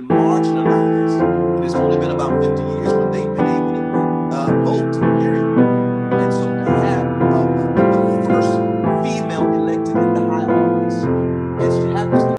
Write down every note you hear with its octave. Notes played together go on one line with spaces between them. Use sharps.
E3 A3 E4 G4
E3 A3 E4 G4
F2 D3 F3 C4 F4
F2 D3 F3 C4 F4
F2 D3 G3 C4
F2 D3 G3 C4
E3 B3 D4 G4
E3 B3 D4 G4
C3 E3 A3
C3 E3 A3
B2 G3 B3
B2 G3 B3
F2 C3 E3 B3 F4
F2 C3 E3 B3 F4
A2 G3 C4 F4
A2 G3 C4 F4
E3 A3 E4 G4
E3 A3 E4 G4
A2 F3 B3 F4
A2 F3 B3 F4
F2 C3 F3
F2 C3 F3
B2 A3 C4 G4